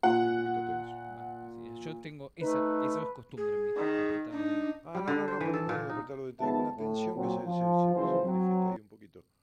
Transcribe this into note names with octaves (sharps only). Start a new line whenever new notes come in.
A#2 F#5
A3 D#4 B4
G#4
D#3
D4 D#4
G3
D3
C5
E3
A4
A#2
D#4
G#1 F2 B3 E5 A5
A2
A#2 F#3 C4
F3
F#1 E3 F3 C5
F#3 C4